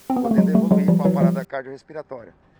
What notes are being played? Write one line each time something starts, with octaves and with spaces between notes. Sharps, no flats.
C4
B3
A#3
A3
F#3 G#3
G3 A3
F#3 G#3
F3 G3
E3 F#3
F3 G3